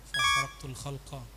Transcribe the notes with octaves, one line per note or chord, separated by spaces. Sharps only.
C#6 D6 G#6